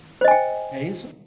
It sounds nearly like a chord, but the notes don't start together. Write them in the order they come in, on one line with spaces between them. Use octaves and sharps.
C5 D#5 G#5 G5